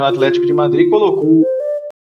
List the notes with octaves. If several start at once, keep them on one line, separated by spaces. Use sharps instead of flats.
F4
G4
F4
G4
A4
C5
D5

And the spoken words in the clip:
O Atlético de Madrid colocou